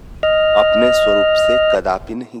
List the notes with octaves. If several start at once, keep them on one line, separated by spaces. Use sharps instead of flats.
D#5 F6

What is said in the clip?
अपने स्वरूप से कदापि नहीं